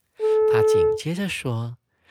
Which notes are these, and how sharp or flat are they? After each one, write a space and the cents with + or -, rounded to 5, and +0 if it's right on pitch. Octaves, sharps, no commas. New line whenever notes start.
A4 -20